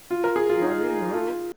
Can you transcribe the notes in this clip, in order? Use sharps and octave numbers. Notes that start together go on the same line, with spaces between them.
F4
A#4
G#4
F4
D#4
F4